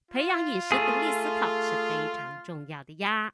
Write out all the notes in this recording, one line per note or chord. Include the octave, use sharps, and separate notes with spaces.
F4
A3 G#4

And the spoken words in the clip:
培养饮食独立思考是非常重要的呀！